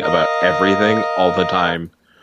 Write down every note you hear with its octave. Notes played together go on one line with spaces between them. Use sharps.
A#4 D#5 F5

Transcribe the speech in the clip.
about everything all the time